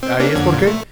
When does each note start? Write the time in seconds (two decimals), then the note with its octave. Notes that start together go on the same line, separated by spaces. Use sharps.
0.03 C4
0.20 A#3 C#4 D4
0.35 F2 D3 G#6
0.53 A#2
0.67 A3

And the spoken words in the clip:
Ahí es porque,